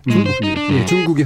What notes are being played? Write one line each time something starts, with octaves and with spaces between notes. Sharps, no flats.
G#3
C5
D#4
D4
F#2
G#4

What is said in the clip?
음. 중국입니다. 중국. 예. 중국이